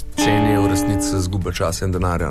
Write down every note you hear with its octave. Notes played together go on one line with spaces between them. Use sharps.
D4 G#4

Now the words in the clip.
sceni je v resnici zguba časa in denarja.